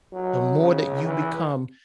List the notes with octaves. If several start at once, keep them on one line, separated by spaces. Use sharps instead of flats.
F#3
C#3
E3